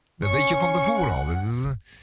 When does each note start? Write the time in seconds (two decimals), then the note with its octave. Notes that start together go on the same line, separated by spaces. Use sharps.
0.23 C#4 C#6
0.60 C#6
0.98 F#5